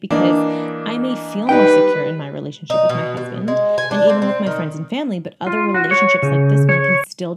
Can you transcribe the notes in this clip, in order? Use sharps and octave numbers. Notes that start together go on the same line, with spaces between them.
E3 A#3 D4 D#5
G3 D#4 B4 G5
D#4
B2
B2
G#3
G#5
D4
C4
C4
D#3
F4
F#4
C#5
C#3
C#5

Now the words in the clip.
Because I may feel more secure in my relationship with my husband and even with my friends and family, but other relationships like this one can still